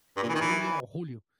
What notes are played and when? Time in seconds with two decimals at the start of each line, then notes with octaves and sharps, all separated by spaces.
0.17 G2
0.23 A#2
0.29 E3
0.35 D#3
0.41 E3